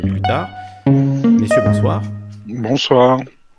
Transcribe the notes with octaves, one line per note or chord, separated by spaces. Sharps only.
G2
F#5
C#3
A#3
D#5
G#2